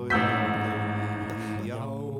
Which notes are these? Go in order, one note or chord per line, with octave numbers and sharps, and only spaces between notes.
A1 G#2 E6 G6 B6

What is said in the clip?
já, já, ok. Já,